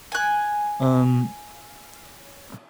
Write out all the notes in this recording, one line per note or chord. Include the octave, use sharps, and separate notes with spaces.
G#5 F#6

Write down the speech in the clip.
嗯，